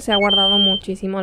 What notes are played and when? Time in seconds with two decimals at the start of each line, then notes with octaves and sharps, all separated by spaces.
0.12 G7
0.21 C#7
0.29 G7